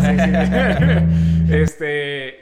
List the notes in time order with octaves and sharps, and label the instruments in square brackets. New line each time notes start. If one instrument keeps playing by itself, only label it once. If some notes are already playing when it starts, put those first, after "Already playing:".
Already playing: [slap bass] C#2 C#3 F#3
E2 C#3 E3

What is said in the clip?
sí, sí. este.